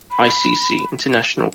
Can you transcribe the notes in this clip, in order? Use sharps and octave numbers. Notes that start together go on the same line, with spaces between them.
B5